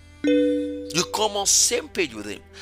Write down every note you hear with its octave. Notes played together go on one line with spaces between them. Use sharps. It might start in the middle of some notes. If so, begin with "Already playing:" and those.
D4 B4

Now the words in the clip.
You come on same page with Him.